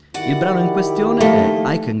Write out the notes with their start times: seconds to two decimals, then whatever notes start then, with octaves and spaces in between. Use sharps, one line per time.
0.14 D#3 E4 F#4 G4 D5 F#5
1.20 F3 A3 A#3 D#4